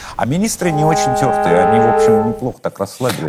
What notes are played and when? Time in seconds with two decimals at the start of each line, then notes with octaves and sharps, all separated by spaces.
0.63 G#3 G5
1.45 A4